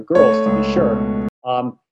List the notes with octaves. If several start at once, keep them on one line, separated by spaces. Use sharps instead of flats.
A3 C#5
C#2
B2